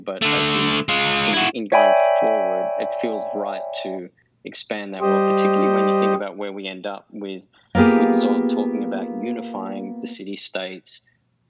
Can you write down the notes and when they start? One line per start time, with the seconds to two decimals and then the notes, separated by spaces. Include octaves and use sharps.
0.22 D3 A3
0.89 G#3 F4
1.33 E4 F#4
1.72 C#5 D5 E5 G5 G#5 B5
5.01 G3 G4 C5 D#5
7.75 A#3 B3 F4 G4 G#4